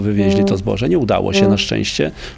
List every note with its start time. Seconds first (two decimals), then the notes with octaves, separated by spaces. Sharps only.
0.18 G3
1.33 G3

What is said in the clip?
wywieźli to zboże. Nie udało się na szczęście.